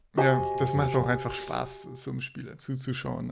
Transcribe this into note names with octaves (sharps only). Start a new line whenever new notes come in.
F#4 G4 C5 D#5 G#5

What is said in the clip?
Ja, das macht auch einfach Spaß, so einem Spieler zuzuschauen.